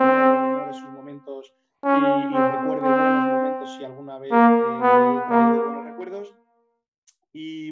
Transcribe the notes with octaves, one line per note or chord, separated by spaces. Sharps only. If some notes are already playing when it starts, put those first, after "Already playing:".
Already playing: C4
C#4
C4
C4
A#3
B3
A#3